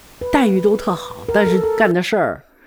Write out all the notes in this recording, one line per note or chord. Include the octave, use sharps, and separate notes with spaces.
B4
A#4
A4
A4